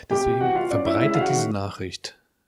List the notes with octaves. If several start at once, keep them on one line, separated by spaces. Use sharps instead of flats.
C3 G4 G5
E3 F#4 F#5
F4 F5
C#4 D5
E4 E5
G#3 E4 E5
F5
F#4 F#5
D#3